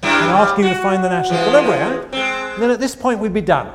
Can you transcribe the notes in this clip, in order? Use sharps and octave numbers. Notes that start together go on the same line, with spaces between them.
F#2 G3 E4
D#2 G3
F#4
E3 F3 G#3
G#3 C4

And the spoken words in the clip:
and asking you to find the Nash equilibria, then at this point we'd be done.